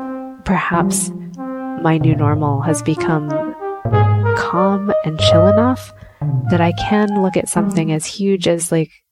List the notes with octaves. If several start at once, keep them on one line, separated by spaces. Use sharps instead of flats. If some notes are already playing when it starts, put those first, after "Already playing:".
Already playing: C4
F3
G3
F3
C4
C3
A#2
G#2
A#2
D4
F4
D#4
G4
A#2
G#2 G#4
A#4
D5
D#5
G2 D#5
G#2
G2
D3
C3
A#2
G#2 F5
G5
G#5
G#3
G3
F3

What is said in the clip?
perhaps my new normal has become calm and chill enough that I can look at something as huge as like